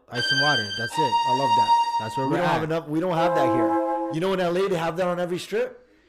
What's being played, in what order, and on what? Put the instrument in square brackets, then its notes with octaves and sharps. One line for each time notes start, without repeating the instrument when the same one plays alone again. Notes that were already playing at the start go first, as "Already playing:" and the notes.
[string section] G6
A#5
[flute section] E4 C5 G#5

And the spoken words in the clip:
Ice and water. That's it. I love that. That's where We we're don't at. have enough. We don't have that here. You know, in LA, they have that on every strip.